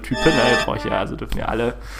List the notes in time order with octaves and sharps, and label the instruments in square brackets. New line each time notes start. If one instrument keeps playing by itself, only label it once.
[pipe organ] A3 G4 D#5 A5 G#6 A6
D4